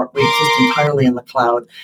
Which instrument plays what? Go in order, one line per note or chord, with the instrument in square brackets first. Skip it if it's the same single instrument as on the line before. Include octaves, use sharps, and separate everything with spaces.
[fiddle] A#4 [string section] C6 D6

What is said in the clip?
We exist entirely in the cloud